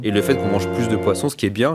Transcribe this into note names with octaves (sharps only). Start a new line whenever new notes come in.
F#2 F3 F5